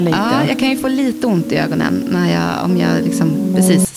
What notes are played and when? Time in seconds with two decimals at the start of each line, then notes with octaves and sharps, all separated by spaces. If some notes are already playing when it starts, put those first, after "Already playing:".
Already playing: A#3 C#4
0.10 B3 D#4
1.40 A#3 C#4
2.69 A#3 C#4
3.02 F3 G#3
3.34 F#3
3.44 G#3
3.54 F#3
3.65 G#3